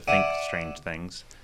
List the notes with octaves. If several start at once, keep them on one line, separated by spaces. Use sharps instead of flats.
D5 E5 F#5 G#5